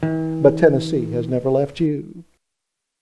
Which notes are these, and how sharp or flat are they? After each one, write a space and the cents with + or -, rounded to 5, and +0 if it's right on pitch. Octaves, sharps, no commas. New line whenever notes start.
E3 -45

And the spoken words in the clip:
but Tennessee has never left you.